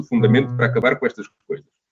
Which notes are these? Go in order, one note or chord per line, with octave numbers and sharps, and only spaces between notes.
B2